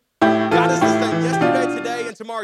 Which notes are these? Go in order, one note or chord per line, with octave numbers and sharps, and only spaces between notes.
A2 E4 G4
E3 F4 A4
F4
A2 E4 G4
E3
G4
B2 D4 F4